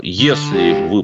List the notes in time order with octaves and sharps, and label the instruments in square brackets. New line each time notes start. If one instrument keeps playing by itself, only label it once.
[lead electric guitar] D3
[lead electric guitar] G#3 F4 [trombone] G4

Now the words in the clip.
если вы